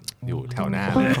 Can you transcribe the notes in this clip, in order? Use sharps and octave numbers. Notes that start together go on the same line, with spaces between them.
B2
G3
C4